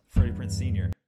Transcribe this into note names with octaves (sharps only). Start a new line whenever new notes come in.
E2 G2